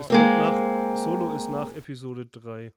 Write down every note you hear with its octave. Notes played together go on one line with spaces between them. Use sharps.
G#3 A#3 C4